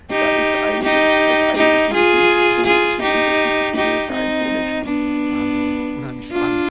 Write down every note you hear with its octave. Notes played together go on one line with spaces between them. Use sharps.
D#4 G4
D#4 G4
D#4 G4
F4 G#4
F4 G#4
D#4 G4
D#4 G4
C4 D#4
B3 D4
D4 F4